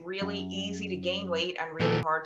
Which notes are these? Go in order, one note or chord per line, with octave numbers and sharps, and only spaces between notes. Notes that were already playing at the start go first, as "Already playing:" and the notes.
F#2
E2 A#2 D#3 F3 G#4 A4